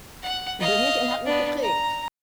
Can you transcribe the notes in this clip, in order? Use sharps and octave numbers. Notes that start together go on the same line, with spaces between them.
F#5
D#5 F5
B3 D4
A#5